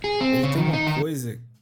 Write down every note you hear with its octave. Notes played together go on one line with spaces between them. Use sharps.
G#4
C4
C#3
D#3
D#4
D#3